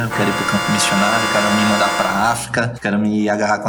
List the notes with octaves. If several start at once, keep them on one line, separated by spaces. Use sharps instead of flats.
E3 F3 D4 A4 C#5 F5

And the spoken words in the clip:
Eu quero ir pro campo missionário, quero me mandar pra África, quero me agarrar com